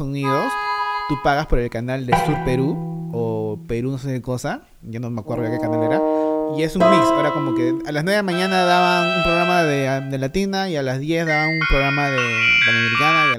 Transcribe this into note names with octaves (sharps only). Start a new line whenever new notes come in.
G#4 B5
E3 F#4 B4 F5 G5 B5
D#3
E4 C5 E5 D#6
E5 G5
A#6 C7
C#6 F6 F#6 C#7 D#7
C#6 F6 F#6 E7 F7
B6 D7 F7 F#7
G6 G#6 B6 C#7
D6 F7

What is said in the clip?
Unidos, tú pagas por el canal de Sur Perú o Perú no sé qué cosa, ya no me acuerdo ya qué canal era, y es un mix. Ahora como que a las 9 de la mañana daban un programa de, de Latina y a las 10 daban un programa de Panamericana y a